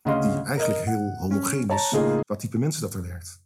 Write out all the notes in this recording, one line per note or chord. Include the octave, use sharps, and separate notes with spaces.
D2 C#3 C#4 D#5 F5 C6
A#4 D#5
F#5
C#4
C#5 A5 A#5
A2 C#3 A#3 D#4 F4 G#4